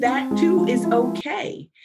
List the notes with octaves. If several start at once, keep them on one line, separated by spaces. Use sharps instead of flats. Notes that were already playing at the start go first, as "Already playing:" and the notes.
C4
G#3
F3
E4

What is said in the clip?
that too is okay.